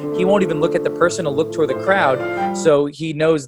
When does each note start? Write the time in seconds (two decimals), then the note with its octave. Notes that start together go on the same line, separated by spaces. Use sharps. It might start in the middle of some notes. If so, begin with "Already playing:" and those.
Already playing: D3 C4
0.12 A3
0.34 F3
0.56 D3
0.79 A3
1.02 A2
1.24 A2
1.46 F3
1.69 A2 C5
1.87 D5
1.92 A2
2.03 D5
2.15 F3
2.20 F5
2.37 G3 G5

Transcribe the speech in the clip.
He won't even look at the person to look toward the crowd so he knows